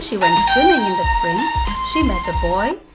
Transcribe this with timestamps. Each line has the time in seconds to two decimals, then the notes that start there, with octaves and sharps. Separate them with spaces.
0.21 A#5
0.50 G5
0.80 A#5
1.38 A#5
1.68 C6
2.27 A#5